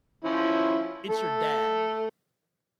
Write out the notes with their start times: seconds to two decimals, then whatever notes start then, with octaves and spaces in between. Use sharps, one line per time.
0.25 F3 C#4 E4
1.10 A3 A4